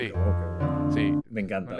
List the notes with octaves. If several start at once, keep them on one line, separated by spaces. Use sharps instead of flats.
F2
D3 F3 A3 C4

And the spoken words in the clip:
Sí. Oh, qué bueno. Sí, Me encanta.